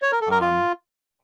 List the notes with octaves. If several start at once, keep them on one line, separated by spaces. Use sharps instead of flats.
C#5
A#4
A4
A#4
F4